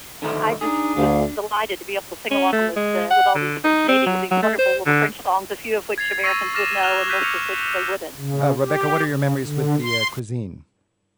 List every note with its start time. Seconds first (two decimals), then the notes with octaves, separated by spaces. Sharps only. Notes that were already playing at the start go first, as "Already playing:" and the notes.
0.22 D3 D#3 A3
0.61 D4 D#4 G#4
0.96 D2 F5
2.31 C#4
2.53 A3
2.76 G#3
3.11 F#5
3.35 D3
3.64 D#4
3.89 C4
4.06 F#3
4.31 F#3
4.43 A3
4.59 C5
4.87 D3
5.98 G#6 A6 C7 F7
6.24 C#6 E6 A6 A#6 D#7 F7
6.54 D6 F6 A6 A#6 E7
6.83 F6 F#6 A6 E7 F7 G7
7.08 D6 E6 F#6 G6 B6 D#7
7.23 D6 C#7 F7
8.17 C#3
8.61 G4
9.11 C#3
9.43 D3
9.82 C6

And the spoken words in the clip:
I just was delighted to be able to sing along with uh, with all these French natives, these wonderful little French songs, a few of which Americans would know, and most of which they wouldn't. Uh, Rebecca, what are your memories with the uh, cuisine?